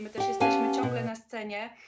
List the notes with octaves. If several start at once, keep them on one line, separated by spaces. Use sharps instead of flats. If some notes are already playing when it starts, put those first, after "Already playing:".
G4 G5
B3 C#4 G4 F5 G#5 A5
B2